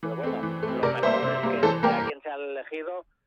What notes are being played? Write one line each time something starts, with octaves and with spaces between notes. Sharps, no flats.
E3
A3 C4
E3
A3 C4
C3 A#4 D5
G3 A#3 C5 E5
C3
G3 A#3
E3 A4 C5
G3 A#3 G4 A#4